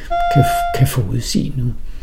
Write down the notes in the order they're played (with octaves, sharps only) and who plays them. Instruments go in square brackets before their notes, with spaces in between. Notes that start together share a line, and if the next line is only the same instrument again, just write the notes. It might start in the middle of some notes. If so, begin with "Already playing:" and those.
[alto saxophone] F5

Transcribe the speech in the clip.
kan, kan forudsige nu.